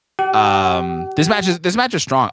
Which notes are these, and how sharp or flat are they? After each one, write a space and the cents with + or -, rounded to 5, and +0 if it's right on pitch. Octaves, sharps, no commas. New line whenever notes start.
G4 -30 F#5 +45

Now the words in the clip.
Um, this match is this match is strong.